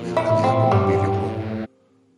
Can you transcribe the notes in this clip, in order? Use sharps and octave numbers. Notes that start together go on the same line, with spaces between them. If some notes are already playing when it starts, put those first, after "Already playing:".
Already playing: A#2
E4
A2
A#2 C4
A2
G2 G3
A2